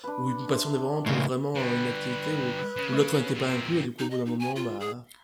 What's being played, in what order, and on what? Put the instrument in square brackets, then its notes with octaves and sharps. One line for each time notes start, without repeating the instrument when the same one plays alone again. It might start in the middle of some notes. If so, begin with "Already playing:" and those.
[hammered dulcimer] D4 B4
D4 E5 C6
[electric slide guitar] A2 C#3 [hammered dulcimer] A#4 D#5
[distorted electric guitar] D3 G3 [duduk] B4
[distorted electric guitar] C#3
A#2 C4
[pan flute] D#4
D#5
D#4
G#5
F4
G#4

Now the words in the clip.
ou une passion dévorante ou vraiment une activité où où Ouais. l'autre n'était pas inclus et du coup au bout d'un moment bah